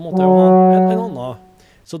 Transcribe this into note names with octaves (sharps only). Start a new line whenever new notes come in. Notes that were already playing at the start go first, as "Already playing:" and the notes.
F#3